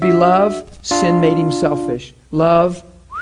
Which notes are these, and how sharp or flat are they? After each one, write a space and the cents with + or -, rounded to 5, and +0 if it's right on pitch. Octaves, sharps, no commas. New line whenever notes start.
D4 +0 F#4 +0 E5 -5
D4 +0 F4 +0